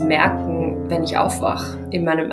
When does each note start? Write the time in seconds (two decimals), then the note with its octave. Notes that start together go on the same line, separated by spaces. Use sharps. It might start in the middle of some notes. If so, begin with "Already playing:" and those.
Already playing: F2 C#3 F3 E5 F5
0.25 F2 F5
0.59 D3
0.92 D3 E5
1.26 F2 F#5
1.60 C#3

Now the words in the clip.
merken, wenn ich aufwache in meinem